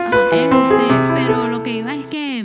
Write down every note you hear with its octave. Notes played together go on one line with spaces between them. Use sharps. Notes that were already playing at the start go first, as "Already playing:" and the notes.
Already playing: F4
B4
E3
C4
G#4
C3
E4
A4